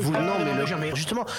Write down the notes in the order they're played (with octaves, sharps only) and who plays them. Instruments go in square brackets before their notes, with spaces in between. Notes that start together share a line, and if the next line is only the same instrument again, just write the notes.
[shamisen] A3 C#5 [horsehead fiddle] D#5 F5